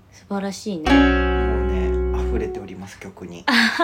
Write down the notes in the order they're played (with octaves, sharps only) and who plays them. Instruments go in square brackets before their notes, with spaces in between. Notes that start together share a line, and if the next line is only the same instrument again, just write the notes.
[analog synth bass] B1 [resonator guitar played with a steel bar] C4 C#4 [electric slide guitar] F#4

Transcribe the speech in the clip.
素晴らしいねもうね溢れております曲に。